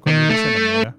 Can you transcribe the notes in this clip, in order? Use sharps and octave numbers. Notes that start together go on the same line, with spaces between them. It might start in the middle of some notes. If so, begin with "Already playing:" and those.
D#3
A3